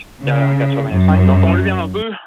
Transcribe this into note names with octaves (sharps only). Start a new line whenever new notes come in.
C#3
F#2